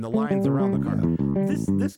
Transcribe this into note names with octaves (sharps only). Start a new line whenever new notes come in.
A3
G3
C#3
G3
C#2
G#1
E2
C#2
G3
A1
G2